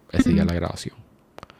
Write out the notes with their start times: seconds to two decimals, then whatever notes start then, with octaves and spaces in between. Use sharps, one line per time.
0.19 C4
0.26 B3
0.33 G3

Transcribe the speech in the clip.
Ese día la grabación.